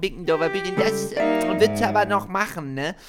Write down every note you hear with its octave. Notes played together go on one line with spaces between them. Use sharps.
G4
C#2 G3 A4
A#3 D#4 D5 E5
G#2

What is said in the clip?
Bickendorfer Bühnen. Das ähm, wird's aber noch machen, ne?